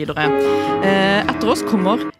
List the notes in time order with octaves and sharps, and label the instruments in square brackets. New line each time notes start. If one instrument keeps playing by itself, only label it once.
[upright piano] C#4 [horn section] G#4
[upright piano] G#2
E3
E3
G#2
G#2
G#3
G#2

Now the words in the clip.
Uh, etter oss kommer